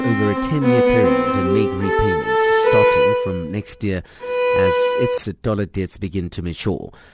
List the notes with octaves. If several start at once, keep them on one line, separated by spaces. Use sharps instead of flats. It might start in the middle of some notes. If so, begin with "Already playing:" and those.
Already playing: C4
B3
C4
G4
A4
A4
B4
B4